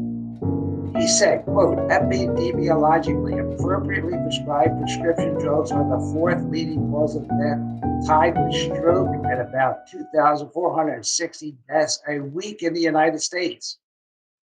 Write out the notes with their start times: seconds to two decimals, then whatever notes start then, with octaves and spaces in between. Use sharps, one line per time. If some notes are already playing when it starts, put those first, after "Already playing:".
Already playing: A#1 A#2
0.42 G1 F#2 E3
0.95 A#1 A#2 E5
1.47 F#1 F#2 E3 D5
1.65 E5
1.77 C#5
1.89 D5
2.00 F#1 E2 B2 E5
2.18 D5
2.28 A#4
2.36 B4
2.53 D2 D3 A#4
3.06 E1 E2 D3 B4
3.32 C#5
3.59 F#1 F#2 D3
4.12 C#2 B2 E5
4.65 B1 B2 F#5
4.83 G5
5.00 E5
5.18 G1 G2 E3 C#5
5.36 B4
5.53 B4
5.71 G1 G2 D3 G5
6.24 E1 E2 C#3 E3
6.76 B1 A#2
7.29 A#1 A#2 F#5
7.82 E1 E2 D3 G5
8.35 D2 C#3 E3 F#5
8.53 B4
8.71 C#5
8.88 G1 F#2 C#3 E5
9.06 F#5
9.24 F#5